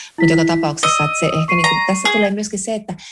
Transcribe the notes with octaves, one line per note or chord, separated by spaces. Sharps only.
E4 B6
D#5 E6
C#6 C7 D#7
A#5
G#4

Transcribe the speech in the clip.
mutta joka tapauksessa, että se ehkä niin kuin, tässä tulee myöskin se, että